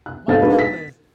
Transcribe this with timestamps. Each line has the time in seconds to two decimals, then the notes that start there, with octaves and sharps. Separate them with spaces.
0.06 F#6
0.28 G#1 A4 C5 F5 A6
0.41 G#3 D4 D#4 F#4 B4 F5
0.59 B6